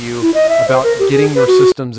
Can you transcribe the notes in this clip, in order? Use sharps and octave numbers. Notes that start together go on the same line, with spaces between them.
E4
D#5
E5
C5
A#4
G4
G#4
B4
F#4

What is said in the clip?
you about getting your systems